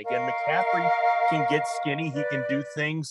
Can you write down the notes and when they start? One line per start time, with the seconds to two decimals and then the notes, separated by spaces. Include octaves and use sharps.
0.05 A#4 D#5 F5 C#6
2.13 B4 D5